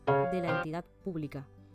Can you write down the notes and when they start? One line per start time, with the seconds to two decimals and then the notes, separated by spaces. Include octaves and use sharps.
0.07 C#3 C#5 F5
0.47 F3 C4 G4